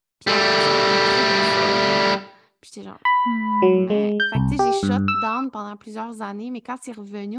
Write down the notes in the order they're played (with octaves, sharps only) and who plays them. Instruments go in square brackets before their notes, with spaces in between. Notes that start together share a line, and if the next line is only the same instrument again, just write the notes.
[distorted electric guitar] G3 A3
[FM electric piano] B5
F#3
G#3
G6
C2
G4
G2
E6